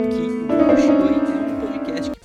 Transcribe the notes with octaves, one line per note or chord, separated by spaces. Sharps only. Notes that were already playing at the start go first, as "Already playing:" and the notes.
Already playing: A3 B3
D4 E4
C#4 D#4
C4 D4
C#4 D#4